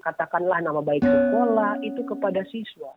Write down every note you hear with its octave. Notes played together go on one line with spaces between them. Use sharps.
B3 C#4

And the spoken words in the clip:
katakanlah nama baik sekolah itu kepada siswa.